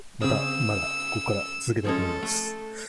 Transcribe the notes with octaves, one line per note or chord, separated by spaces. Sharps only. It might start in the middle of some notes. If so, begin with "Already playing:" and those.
C#3 C4 G#4 E6
F3 G#3 C#4 A4
A3